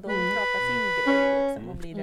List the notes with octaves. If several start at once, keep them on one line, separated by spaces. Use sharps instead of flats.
B4
C#4